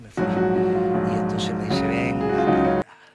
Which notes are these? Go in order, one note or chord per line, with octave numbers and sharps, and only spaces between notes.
A#1 G#2 F#3 F#4
F#4
F#4
F4
A#1 G#2 F#3
C#2 C#3 F#3
G#4
F#4
F4
C#2 C#3 F#3 D#4
C#4